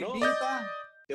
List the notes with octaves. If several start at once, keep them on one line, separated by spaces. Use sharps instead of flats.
D5 D#5 G6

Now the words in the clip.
No. invitas, Te